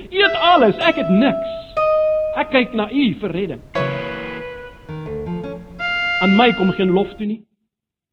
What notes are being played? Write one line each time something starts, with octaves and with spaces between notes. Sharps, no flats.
E5
E5
D#5
C#3 E3 F#3 A#3 B4 C#5 E5
D#3
D2
F3
C#4
F5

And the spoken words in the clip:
U het alles, ek het niks. Ek kyk na U vir redding. Aan my kom geen lof toe nie.